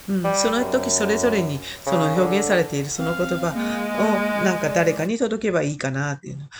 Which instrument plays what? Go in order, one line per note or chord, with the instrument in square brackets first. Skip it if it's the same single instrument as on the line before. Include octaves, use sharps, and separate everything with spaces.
[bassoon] G3
F#2
C#3
D3
[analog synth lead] C4 [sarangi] F5
[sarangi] G#3 [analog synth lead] A#3
[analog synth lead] D5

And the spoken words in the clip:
うん。その時それぞれにその表現されているその言葉をなんか誰かに届けばいいかなっていうの。